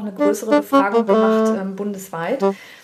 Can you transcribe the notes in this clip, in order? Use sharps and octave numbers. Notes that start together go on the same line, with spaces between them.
D4
D4
C#4
A#3
G3
A3
G3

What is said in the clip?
eine größere Befragung gemacht ähm, bundesweit.